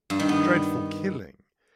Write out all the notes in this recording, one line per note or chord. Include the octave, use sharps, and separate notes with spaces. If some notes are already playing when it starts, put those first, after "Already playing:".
G2
D#3
B3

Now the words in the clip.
dreadful killing,